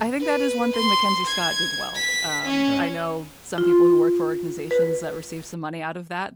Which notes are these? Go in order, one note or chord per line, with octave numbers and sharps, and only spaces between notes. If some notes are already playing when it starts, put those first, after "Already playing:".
B4
C6
G#6
B6
C#4
F4
B4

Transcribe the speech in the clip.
I think that is one thing Mackenzie Scott did well. Um, right. I know some people who work for organizations that received some money out of that.